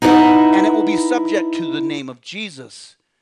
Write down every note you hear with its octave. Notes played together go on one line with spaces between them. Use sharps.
D#4 E4 B4 C#5 D#5 F#5